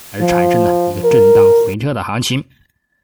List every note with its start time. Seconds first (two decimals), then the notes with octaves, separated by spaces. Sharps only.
0.21 F3
1.05 A#4